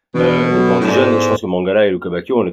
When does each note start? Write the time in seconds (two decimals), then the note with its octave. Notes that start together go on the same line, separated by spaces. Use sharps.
0.14 B2 E3 B3 D4
0.51 F#3 B3 F#4 A4 C#5
0.80 A2
0.87 G#2 B3 E4 A4 D5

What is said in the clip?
Euh, et quand on dit jeunes, je pense que Mangala et Luka Bacchio, on les